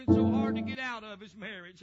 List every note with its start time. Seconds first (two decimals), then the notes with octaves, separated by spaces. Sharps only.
0.08 G2 E3 A3